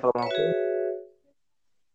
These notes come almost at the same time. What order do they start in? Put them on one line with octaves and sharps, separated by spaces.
C#5 B4 E5 F#4 G#4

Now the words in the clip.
falar uma coisa?